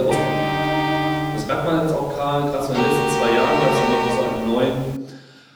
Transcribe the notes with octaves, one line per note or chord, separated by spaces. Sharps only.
D3 D#4 G4
A3 F#4 G4 A#4